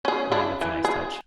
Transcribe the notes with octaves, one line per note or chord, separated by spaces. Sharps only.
C#4 G#4
C#3 D4 E4
E3
G#4